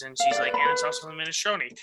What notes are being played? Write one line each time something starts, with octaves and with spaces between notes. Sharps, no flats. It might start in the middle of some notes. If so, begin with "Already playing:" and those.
F5
D5
B4
B5
B4